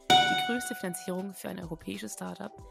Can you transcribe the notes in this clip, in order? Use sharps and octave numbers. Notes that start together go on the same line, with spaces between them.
F#5